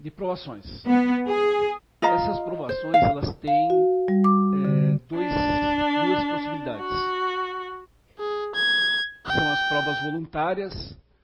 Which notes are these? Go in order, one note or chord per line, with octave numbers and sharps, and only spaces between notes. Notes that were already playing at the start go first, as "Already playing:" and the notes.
B3
G#4
F4 D#5 F5 A#5
C5
F5
F5
F#4
G3
D6
D3
D4
F#4
G#4
G#6
G5